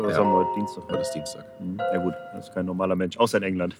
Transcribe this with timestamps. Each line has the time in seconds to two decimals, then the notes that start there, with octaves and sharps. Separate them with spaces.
0.01 G#4 D#5
0.21 F#4 C5 G5 A#5
0.89 C5 E5
1.79 B4 C5 F5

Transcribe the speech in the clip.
Oder Ja. sagen wir heute Dienstag? Heute ist Dienstag. Mhm. Ja gut, das ist kein normaler Mensch, außer in England.